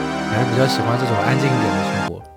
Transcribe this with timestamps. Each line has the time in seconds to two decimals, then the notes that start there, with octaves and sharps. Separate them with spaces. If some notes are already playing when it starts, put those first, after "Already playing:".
Already playing: D#3 G3 C4 E4 F#5 G5
0.74 D#3 G3 C4 D#4 F5
1.06 A5
1.35 G#5
1.65 G#5